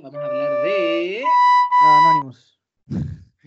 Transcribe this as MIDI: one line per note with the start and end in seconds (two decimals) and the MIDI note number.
0.15 1.01 74
1.25 1.64 83
1.72 2.19 83